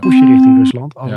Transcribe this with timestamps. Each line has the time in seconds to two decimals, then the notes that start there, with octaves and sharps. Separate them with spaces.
0.03 C4